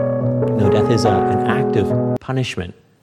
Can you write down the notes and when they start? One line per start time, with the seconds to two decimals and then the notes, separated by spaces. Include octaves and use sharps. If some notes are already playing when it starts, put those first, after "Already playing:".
Already playing: B2 G#3 C#5 D5
0.21 B2 C#5
0.42 A4
0.63 G#3 G#4
0.84 G#4
1.05 G#3 F#4
1.48 G#3
1.90 B2